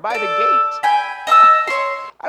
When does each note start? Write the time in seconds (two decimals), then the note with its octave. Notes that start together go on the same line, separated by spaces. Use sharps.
0.10 A4 D5
0.83 G5 G#5 B5
1.27 D#5 E5 A5 E6
1.67 C#5 C6